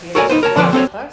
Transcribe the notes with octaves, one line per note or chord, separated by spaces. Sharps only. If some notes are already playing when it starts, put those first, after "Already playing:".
F#4 A4 A#4 C#5 D5 G#5
D#4 B4 C5
A#4 C#5 A5
D3 F3 B4 D5 C6
C4 A4 C5 C#5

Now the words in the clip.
W Jakby sensie w parze, tak?